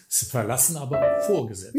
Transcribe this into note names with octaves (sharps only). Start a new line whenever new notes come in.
E5
D5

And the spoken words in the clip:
sie verlassen aber Vorgesetzte.